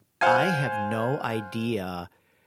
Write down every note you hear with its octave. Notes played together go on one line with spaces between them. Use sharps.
C5 F5 F#5 G#5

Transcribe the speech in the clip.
I have no idea